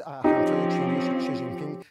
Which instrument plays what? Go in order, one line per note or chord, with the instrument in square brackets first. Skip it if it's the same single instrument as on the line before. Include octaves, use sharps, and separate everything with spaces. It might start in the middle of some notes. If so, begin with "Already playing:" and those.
[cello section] F3 C4 C#4 [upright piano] D#4 [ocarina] F4 [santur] G4